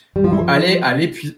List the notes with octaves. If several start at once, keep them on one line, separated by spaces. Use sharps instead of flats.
G3
F3
E4
F3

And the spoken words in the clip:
Ou aller, aller